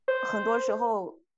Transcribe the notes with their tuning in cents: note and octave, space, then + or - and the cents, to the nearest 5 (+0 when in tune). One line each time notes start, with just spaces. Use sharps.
C5 -5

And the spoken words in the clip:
很多时候